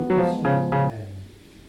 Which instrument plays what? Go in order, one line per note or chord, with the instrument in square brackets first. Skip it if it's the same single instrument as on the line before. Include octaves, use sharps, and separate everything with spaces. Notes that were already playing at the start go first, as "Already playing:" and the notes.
Already playing: [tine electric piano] B3
[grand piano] F#3
[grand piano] F3 [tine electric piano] G#3
[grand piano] C#3 [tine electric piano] F3
[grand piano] C#3 [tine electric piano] C#4